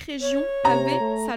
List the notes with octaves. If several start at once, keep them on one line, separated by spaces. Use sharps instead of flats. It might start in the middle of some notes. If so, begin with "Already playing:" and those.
C#5
C3 A#5
A3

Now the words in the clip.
région avait sa